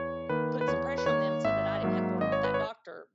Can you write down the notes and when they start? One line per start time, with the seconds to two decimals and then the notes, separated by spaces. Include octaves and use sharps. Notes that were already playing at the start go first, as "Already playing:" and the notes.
Already playing: E2 C#5
0.29 D#3 A#3 B4
0.61 B4
0.68 E2 C#5
0.98 B4
1.06 D#3 A#3 C#5
1.44 G#1 E5
1.83 G#2 F#3 A#3
2.21 G#1 D#5
2.32 C#5
2.44 B4
2.54 C#5